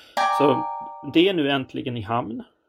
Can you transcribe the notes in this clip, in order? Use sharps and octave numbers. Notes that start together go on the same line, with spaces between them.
D5 G5 G#5 A#5